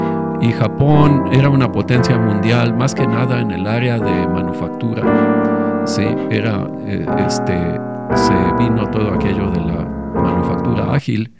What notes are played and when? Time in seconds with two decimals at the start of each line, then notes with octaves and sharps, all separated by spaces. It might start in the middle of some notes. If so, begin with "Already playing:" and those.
Already playing: G2 E3 G3 A#3
0.93 F#2 D#3 G3 C4 E4
1.95 A2 F3 A3
2.98 F3 G#3 C#4 F4
4.00 D#3 G3 B3
5.02 A2 F#3 A#3 D4
6.05 D#3 G3 C4
7.07 B2 G#3 C#4
8.10 C2 A#2 G3 B3 E4
9.12 C#2 C#3 F3 A3
10.14 F2 C#3 F3 A#3